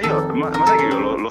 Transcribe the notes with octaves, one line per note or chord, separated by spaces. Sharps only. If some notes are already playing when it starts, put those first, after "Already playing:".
F2 D#3 A4
A#4
A4
C#4
C4